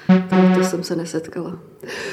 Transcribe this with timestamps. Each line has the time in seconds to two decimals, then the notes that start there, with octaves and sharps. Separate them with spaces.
0.09 F#3
0.32 F#3